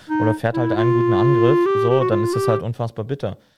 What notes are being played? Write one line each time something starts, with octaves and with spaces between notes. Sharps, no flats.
D#4
E4
F4
G4
G4
F#4
F4
G4